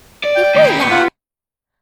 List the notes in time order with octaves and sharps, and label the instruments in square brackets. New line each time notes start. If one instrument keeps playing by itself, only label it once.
[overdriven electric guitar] D5
[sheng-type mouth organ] G5
[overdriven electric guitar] A2 D#3
A#3 E4
B3
[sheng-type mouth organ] F4 F#5